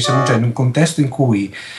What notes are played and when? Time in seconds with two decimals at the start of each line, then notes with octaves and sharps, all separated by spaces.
0.04 D5
0.07 F#4
0.09 D#5
0.12 C#4